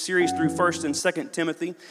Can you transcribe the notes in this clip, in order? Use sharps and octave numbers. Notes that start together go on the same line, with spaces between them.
F#2 F#5
E3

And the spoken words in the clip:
series through 1st and 2nd Timothy.